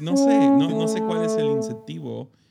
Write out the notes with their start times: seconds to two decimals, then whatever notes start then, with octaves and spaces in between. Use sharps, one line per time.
0.11 C#4
0.69 A3